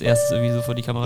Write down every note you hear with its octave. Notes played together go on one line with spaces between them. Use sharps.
D5